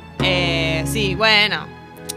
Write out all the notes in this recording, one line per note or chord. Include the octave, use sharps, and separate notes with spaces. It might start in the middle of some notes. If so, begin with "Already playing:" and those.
C#2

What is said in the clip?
Eh, sí, bueno.